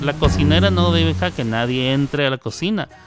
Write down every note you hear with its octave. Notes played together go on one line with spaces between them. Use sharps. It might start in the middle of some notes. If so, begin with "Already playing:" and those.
Already playing: D#3
F#2